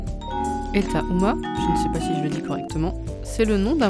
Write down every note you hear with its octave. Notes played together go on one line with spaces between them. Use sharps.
A#5
A#3 C#4 F#4 G#5
A#3 D#4 F#4 A#5
F#3 A#3 D#4 F#4 G#5
A#5
G#5
F#3 C#4 F#4 F#5
F5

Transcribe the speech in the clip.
Eta Uma, je ne sais pas si je le dis correctement, c'est le nom d'un